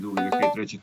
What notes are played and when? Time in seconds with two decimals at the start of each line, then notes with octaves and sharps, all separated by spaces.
0.17 B3
0.32 B3
0.42 D4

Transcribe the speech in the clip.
2003.